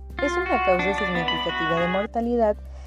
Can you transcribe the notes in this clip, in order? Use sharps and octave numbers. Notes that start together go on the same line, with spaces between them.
F4
F#4
D4
D5
B3
B5
F#4
G#4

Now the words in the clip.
Es una causa significativa de mortalidad